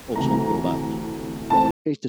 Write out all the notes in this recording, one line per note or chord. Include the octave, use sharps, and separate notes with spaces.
D2 C3 E3 A3 A#5
E3 A3 C4 A5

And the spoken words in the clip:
o son probados. Este